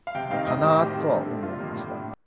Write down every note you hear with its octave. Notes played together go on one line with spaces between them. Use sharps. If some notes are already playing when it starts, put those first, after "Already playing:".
F5
C3 G5
D#3 G3 C4 D#4 F5
A2 D#5
G3 C4 C5
D#3 G4
A3 C4
D3
A3 D4
C3 F4
D#3 G3 A#3 D#4
A2
G3 D4